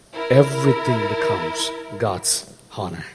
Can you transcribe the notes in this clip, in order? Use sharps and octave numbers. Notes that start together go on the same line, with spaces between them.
E4 A#4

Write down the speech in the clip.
everything becomes God's honor.